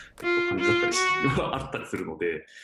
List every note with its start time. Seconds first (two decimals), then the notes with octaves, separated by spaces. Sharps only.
0.24 F4
0.59 F4
0.94 F#4